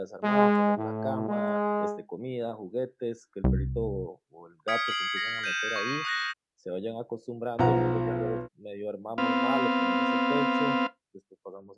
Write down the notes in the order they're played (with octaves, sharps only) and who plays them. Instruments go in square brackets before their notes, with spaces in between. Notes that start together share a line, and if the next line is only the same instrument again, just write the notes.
[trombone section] G#3
A2
G#3
[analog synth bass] C2
[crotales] D#6 F6 G#6 B6 C#7 D7
C7 D7 F#7
A#6 C7
G6 D#7 E7
C#6
D#6 F#6 A#6
[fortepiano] B1 F3 F#5 A#5
[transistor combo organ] B3 C4 F5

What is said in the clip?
desarmada, poner la cama, este, comida, juguetes, que el perrito o, el gato se empiecen a meter ahí, se vayan acostumbrando, luego ya lo medio armamos mal, le ponemos el techo, después pasamos